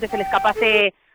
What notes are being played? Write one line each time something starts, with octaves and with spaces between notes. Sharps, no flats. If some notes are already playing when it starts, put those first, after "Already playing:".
G5
A4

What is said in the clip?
que se le escapase